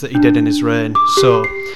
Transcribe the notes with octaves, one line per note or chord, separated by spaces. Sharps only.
D4
D6
G4
C7